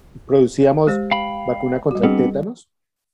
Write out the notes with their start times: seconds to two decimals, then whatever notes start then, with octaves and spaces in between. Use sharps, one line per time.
0.87 G#3 G4 C5
1.11 F5 G5 B5
1.91 G3 F#4
2.03 G3 B3 C4 D4 G#4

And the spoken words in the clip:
Producíamos vacuna contra el tétanos,